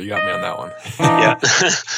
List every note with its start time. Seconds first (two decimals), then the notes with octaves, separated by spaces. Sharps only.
0.16 D#5
1.00 E3 F3 D4 D#4